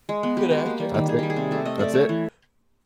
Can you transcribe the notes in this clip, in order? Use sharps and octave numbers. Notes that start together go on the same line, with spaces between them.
G#3
B3
B3 G4
G#3 F#4
A#3 G4
G3
D#3
D#3 G#4
G3 G4
G#4
C3
A3 A4
A3 D#5
A3 D5
A3 C#5
E3